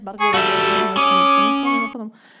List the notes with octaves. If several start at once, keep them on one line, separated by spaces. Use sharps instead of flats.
G#4 G#5 C#6
G3 F#4 A4 E5
C#4 D6 D#6
C#6